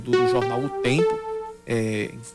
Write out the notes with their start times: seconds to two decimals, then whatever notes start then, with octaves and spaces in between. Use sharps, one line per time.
0.13 F#4
0.42 G4
0.98 A4